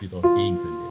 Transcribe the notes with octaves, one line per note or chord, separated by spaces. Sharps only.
F4